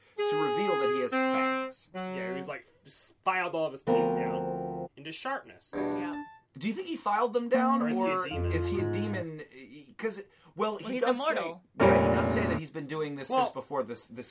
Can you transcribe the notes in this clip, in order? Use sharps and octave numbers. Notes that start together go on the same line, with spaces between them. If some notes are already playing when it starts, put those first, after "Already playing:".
G#4
C4
F#3
D2 F3 B3 C4 A#4 A#5
E2 G2 B2 D4
A5
A#3
F2 F4
G#2
F1 A#2 G3 C#4 A#4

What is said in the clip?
to reveal that he has fangs. Yeah, he's like filed all of his teeth down into sharpness. Yeah. Do you think he filed them down, Or is he a demon? is he a demon? Because well, he he's does immortal. say, yeah, he does say that he's been doing this Well- since before this this